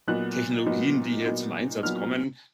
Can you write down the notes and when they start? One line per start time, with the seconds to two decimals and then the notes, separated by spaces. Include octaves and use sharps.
0.07 A#2 F#3 B3 D#4 F#6
0.66 A#2 F#3 B3 D#4
1.25 A#2 F#3 B3 D#4
1.83 A#2 F#3 B3 D#4 F6